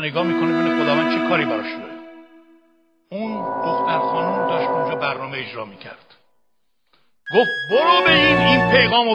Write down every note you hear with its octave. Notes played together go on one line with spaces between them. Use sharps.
B3 E4
A1 C3 B4
G#6
F#4 C#5 A5
A#1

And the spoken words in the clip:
نگاه می‌کنه ببینه خداوند چه کاری براش داره. اون دختر خانم داشت اونجا برنامه اجرا می‌کرد. گفت برو به این این پیغامو